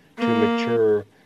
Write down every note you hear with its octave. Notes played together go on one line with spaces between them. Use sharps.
A#3